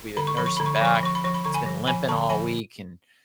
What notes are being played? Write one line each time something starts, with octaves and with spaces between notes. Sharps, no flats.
D3 B5
C#6
F3 B5
C#6
D3 B5
C#6
B5
F3 C#6
B5
F3 C#6
B5
F3 C#6
B5
D3 C#6
G#5 B5
F3
F3 G#5 B5
D3 A5 C#6
F3 G#5 B5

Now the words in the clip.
We've been nursing back. It's been limping all week, and